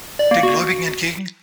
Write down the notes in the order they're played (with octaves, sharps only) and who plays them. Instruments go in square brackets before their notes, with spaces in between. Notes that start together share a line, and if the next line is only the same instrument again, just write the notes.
[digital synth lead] D5
A#3
F#4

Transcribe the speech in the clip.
den Gläubigen entgegen?